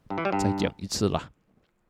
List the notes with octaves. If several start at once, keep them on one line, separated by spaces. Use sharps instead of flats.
G2
E3
G3
G2